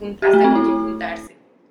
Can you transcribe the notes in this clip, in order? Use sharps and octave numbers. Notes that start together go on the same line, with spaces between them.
G4
A3
C4
E4